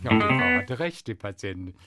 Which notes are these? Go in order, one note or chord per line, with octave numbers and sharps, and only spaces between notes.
A2
G#3
C3
B3